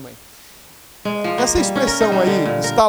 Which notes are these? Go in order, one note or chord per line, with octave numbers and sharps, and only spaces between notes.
G#3
F3
A#3
G3
C#4
A#4
D#4
G3
D3
A#2
A#4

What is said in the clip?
mãe. Essa expressão aí, está